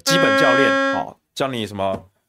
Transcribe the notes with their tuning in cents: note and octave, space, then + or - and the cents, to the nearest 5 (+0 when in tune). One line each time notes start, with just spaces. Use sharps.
C#4 -35